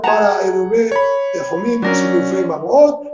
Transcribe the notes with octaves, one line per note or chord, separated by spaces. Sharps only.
G#4 F#5 A5 A#5
C#5 B5
F#3 C#4 D4 A#4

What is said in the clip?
para el de Jomín y Situfé Mamot,